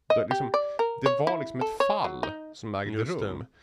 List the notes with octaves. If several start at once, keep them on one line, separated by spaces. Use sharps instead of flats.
D#5
G4
D5
A#4
C#5
E4
A4
C#5
F#3
D#4